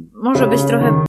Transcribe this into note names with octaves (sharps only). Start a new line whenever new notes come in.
C#3
D#3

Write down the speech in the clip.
Może być trochę